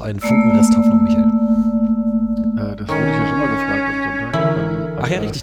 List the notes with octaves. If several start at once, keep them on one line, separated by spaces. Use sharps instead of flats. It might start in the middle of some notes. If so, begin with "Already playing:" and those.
A3 A#3 D5 E6
D#3 C#4
D3 E3 E4 A#4